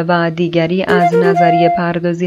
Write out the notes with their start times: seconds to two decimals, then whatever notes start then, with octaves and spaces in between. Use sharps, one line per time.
0.89 G#4
1.00 F5
1.12 A#4
1.24 G4
1.35 F5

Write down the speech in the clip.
و دیگری از نظریه پردازی